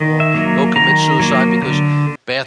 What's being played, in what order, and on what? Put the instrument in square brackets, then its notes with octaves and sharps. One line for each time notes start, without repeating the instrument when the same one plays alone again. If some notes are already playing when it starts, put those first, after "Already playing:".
Already playing: [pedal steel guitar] D#3
E5
F#3 A#3
D#3 A#5
F#3 A#3
D3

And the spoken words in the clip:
Oh, go commit suicide because bad